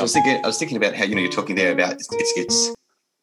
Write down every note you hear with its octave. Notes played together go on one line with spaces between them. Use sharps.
G#5
D3
C#4
A#4
A#3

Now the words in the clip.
I was thinking. I was thinking about how you know you're talking there about it's it's, it's